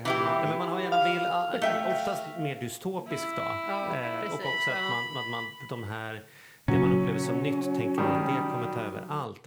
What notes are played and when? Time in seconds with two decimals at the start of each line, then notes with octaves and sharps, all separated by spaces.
0.05 E3 E4 G4
0.92 F5
1.62 A3 E5 G5
3.07 E4
4.02 E4
4.42 B5
6.68 A#2 C#3 F#3 C#4
7.98 D#3 G3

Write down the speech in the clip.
hemma. Men man har gärna en bild, ah, oftast mer dystopisk då. Ja, Eh, precis, och också att ja. man, att man, de här det man upplever som nytt tänker man att det kommer ta över allt.